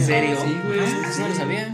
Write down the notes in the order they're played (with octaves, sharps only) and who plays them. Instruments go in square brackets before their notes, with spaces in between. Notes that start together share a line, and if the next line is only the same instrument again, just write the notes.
[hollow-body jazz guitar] C#3 [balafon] G#4 F5 [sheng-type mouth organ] A#4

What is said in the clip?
¿En serio? Sí, güey. Ajá, sí, eso no lo sabía.